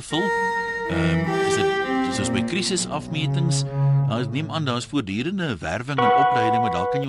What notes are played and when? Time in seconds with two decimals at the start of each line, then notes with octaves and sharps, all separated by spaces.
0.15 A#4
0.88 E3
1.30 G4
1.82 C4
2.16 A#2
2.67 B1
3.09 C#3
3.66 C#3
4.07 A2
5.98 B4 F#5 C#6